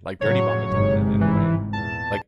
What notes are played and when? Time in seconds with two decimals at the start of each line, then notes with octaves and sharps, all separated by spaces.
0.21 A2 C#3 F#3 C#5
0.69 G1 G#2 C3
1.21 E3
1.73 E2 A#2 A5